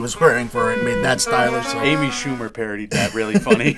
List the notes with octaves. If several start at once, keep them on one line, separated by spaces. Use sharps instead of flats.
G#3
B4
A#3
C#4
B3